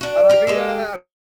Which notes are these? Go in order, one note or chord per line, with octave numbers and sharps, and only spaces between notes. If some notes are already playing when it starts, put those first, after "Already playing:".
D4 F#4
G4 A#4
G#3 G4 A4